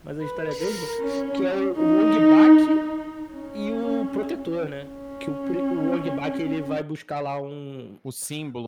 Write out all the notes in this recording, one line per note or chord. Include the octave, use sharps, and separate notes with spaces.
B4
A#4
C#4
D#4
C#4
C#4